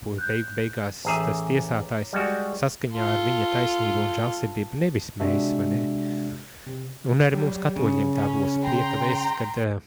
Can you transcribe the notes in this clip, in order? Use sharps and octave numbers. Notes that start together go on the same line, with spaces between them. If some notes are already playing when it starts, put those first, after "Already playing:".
F#6 G6
A1 G#4 C#5 E5 A#5 D6
G3 G#3 F#4
F4 A4
C3 G#3 D4 F#4 E5
C3
F#3 G3
C#3
C#4
G5 A#5 C6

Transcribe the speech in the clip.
būs beigu beigās tas tiesātājs saskaņā ar viņa taisnību un žālsirdību, nevis mēs, vai ne? Uh, Un arī mums, katoļiem, tā būs prieka vēsts, kad uh,